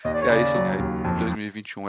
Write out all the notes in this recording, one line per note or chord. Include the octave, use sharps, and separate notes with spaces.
D#2 D#5
D5
C#5
C#3 D5
F#3
D#2
F2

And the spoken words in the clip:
E aí sim, aí 2021.